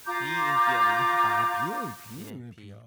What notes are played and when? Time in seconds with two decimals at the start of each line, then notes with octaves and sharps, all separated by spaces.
0.06 F4 A#5 D6 G6